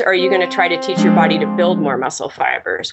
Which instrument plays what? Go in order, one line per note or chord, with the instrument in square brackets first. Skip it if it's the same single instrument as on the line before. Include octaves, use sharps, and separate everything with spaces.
[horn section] C4
[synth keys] F3 G#3 D4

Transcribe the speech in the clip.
Or are you going to try to teach your body to build more muscle fibers?